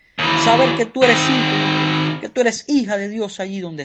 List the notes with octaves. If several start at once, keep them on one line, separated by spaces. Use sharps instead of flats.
D#2 E3
D#3 C4